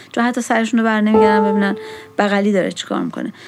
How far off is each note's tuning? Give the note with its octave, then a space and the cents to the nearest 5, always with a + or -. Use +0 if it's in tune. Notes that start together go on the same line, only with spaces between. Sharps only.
A4 -15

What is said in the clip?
چون حتی سرشون رو بر نمیگردن ببینن بغلی داره چیکار می‌کنه.